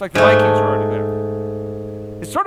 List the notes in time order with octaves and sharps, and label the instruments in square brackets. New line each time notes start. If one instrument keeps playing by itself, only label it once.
[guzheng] G#2 A3